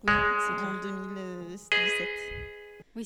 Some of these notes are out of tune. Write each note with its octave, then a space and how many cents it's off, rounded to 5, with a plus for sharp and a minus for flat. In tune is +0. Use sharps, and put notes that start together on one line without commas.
G#3 +0 C#5 +40
G#4 +0 B4 +30 D#5 +0